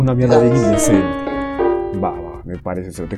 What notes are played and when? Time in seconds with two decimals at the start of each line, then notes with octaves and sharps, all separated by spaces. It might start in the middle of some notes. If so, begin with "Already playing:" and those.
Already playing: C#4
0.29 D4 F#4 A#4 D#5
0.51 F4
0.63 E4
0.73 D#4
0.83 D4
0.93 C#4
1.27 C#4
1.59 C#4 F4 G4 A4 D5 F5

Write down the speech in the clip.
Una mierda bien indecente. Va, va, me parece, Cerote.